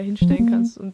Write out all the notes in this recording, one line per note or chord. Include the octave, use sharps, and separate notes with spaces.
F3
C#4
A#3